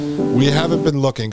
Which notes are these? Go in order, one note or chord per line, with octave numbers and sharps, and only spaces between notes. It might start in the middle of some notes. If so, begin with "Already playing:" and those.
Already playing: D3
G3 B3
D3
G3